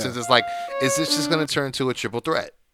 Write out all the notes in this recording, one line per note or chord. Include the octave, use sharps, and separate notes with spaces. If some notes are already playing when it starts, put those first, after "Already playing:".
F5
C#5
D4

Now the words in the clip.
sense, it's like, is this just going to turn into a triple threat?